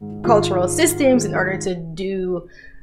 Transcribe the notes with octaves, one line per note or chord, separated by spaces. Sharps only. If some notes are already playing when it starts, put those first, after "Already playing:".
Already playing: G#2 D#3 G#3
G#2 D#3 G#3 F4
G#2 D#3 G#3